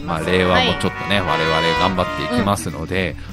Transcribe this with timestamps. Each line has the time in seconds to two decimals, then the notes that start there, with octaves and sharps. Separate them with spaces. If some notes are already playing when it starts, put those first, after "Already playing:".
0.22 G#3 B3 D#4 F#4 A#4
0.57 B3 F#4
0.91 B3 F#4
1.26 G#3 C#4 F4 B4
1.60 A#3 D#4 F#4
1.94 A#3 F4 D#5